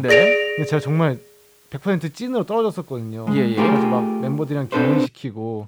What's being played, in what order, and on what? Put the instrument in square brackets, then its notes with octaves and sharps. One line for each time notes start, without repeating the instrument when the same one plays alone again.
[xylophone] G#4 D5 A#6 D7 F7
[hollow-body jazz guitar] G#3
A3 F4 G4 G#4 A#4
C4 D4 A4 B4 C5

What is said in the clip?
네. 근데 제가 정말 100% 찐으로 떨어졌었거든요. 예, 예. 그래가지고 막 멤버들이랑 격리시키고